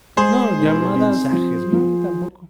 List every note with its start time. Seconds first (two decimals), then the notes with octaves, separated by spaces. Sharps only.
0.16 G#3 G#4 C5
0.56 D#4
0.94 C4
1.32 F3
1.72 F3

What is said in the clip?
No, de llamadas. mensajes, no, güey. tampoco.